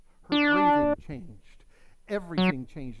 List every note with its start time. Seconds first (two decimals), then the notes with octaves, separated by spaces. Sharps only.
0.32 D4
2.38 F#3